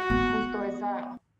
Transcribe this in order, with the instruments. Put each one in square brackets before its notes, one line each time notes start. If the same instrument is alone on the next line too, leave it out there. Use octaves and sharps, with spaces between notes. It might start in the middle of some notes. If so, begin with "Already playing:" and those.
Already playing: [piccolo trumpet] F#4
[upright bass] B3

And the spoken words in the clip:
justo esa